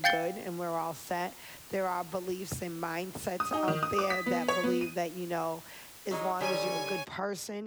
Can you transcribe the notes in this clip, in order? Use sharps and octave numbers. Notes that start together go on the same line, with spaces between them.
F5 G5 G6 A6 C#7 G7
D#6
D#4
D#3
D#6
D6
B6
B3
C#5
B3
D#7
F#3 G#3 D#4
D3 D#3 G3 C#5 G#5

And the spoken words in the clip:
good and we're all set. There are beliefs and mindsets out there that believe that, you know, as long as you're a good person